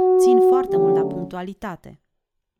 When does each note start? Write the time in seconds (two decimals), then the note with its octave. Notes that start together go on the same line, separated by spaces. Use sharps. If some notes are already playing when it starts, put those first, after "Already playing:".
Already playing: F#4
0.69 D3 F#3 A3 C#4 G4